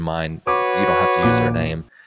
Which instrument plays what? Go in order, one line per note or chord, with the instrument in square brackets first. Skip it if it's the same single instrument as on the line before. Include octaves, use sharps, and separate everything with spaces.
[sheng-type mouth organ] F#4 B4 C#5 [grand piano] D6
[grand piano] A#1 D6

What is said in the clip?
mind. You don't have to use their name,